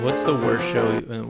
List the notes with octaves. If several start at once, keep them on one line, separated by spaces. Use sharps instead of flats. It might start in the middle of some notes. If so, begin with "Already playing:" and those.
Already playing: A3
D4 G#4 C5
C3
E3 B3 F4
F3
G#3 B3